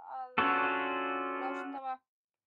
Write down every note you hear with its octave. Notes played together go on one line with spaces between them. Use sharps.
C#4 D4 F4 F#4 A4